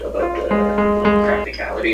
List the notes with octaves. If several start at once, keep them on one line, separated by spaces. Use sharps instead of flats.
F4
G#3
G#3
G#3